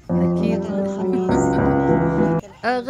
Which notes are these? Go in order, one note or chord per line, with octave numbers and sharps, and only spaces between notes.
F2
G3
G3
F#3
C#2
C#2
E3
E3